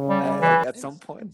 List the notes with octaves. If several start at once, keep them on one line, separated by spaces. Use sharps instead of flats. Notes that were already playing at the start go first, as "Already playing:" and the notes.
Already playing: C#3
G3
E3